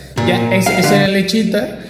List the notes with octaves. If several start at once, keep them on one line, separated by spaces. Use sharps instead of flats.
A#2
F5
D3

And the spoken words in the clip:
Ya es, esa lechita.